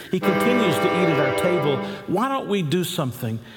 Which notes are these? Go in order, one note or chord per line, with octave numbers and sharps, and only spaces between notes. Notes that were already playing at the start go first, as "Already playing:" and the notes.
G#2 E3 G3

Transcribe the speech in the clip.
He continues to eat at our table. Why don't we do something?